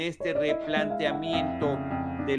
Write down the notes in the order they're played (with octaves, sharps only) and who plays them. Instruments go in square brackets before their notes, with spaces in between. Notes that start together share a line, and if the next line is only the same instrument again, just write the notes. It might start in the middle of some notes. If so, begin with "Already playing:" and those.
[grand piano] C#5
D5
[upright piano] E4 [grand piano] D#5
[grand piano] E5
[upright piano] G#3
[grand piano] F5
[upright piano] E4
[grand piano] F#5
E5
[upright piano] F2 [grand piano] F5
[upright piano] C#3
F2
D4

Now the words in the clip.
este replanteamiento de